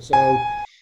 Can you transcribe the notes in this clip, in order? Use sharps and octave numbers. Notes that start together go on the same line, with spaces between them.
G#5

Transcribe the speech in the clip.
So